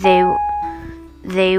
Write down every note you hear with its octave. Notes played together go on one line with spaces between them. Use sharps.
G#5